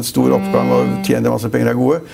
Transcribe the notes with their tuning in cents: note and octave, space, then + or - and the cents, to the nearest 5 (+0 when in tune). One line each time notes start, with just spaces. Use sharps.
G3 -15